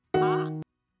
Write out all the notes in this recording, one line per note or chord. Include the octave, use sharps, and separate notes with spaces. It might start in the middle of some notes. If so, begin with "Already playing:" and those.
D#3 F#4 F#5